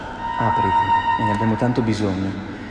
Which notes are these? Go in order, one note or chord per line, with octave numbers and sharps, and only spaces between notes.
A#5 B5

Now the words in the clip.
apriti, e ne abbiamo tanto bisogno